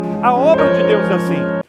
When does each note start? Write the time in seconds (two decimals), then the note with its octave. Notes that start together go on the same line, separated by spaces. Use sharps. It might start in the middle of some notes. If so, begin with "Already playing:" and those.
Already playing: F3 G#3 C#4
0.14 F3
0.36 G#3 C#4
0.53 C5
0.58 F3 A#4 C#5
0.81 G#3 C#4
1.04 F3
1.27 G#3 C#4